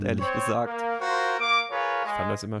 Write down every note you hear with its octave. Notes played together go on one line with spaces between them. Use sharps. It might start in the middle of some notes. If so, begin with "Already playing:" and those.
C4 C5 C#5
A#3
F4 F#4 A#4 C5
A#3 D6
F4 G#4 A#4 B4 C#5
G#3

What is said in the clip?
Mhm. ehrlich gesagt. Ich fand das immer